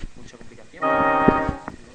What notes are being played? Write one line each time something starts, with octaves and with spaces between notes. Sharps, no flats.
C3 D#3 C#4 D#5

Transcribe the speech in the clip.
mucha complicación.